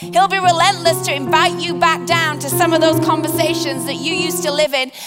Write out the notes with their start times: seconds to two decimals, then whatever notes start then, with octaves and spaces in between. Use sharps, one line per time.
0.02 F3
0.43 C3
0.85 C3 F#4
1.27 F3 F4
1.68 F3
2.10 C3
2.51 C3 F4
2.62 E4
2.74 D#4
2.85 E4
2.93 C3
3.34 C3 E4
3.41 F4
3.49 E4
3.76 F3
4.11 F#4
4.17 F3 F4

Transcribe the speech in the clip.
He'll be relentless to invite you back down to some of those conversations that you used to live in.